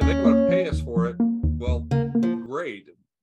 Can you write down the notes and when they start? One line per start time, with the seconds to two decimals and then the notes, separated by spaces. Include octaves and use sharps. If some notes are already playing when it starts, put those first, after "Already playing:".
0.01 D#2 C#4
0.25 A#3
0.49 F3
0.72 D#2
0.96 F3
1.20 A#3
1.43 D#2
1.67 D#2
1.91 C#3 A#3
2.15 A#3
2.23 F3